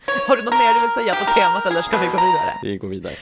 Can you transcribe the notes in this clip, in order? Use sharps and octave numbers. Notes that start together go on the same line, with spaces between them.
C#5
A#4
G4
A#4
G#4
B2
A#5